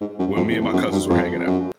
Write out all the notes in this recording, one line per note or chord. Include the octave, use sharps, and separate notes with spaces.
G#2
F#2
F2
E2
E2
F#2
G2
F2
F#2